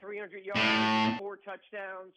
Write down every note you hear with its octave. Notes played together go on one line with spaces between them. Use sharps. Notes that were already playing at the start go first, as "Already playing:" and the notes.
A2